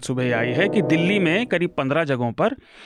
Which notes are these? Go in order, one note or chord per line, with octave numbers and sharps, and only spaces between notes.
B2 D3 D#3 F3 B3